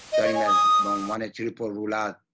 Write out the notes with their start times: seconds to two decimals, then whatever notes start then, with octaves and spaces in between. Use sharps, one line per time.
0.12 D#5
0.24 C#5
0.35 G#5
0.46 D#6